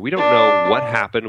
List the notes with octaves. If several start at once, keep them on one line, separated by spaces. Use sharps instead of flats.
D4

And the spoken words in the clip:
We don't know what happened.